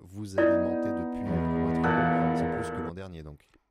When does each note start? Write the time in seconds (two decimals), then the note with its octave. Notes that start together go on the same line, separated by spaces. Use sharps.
0.38 B3 D#4 E4 D5
1.25 E2
1.83 A#2 A4 F#5